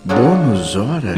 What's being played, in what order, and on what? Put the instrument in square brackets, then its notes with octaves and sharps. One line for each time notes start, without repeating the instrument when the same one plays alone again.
[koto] F3 F#3 G#3 D4 D#4 F#4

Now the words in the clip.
Bônus hora?